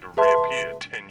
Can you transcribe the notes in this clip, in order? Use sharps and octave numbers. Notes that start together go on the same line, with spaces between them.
G#4 B4 E5 A5 C6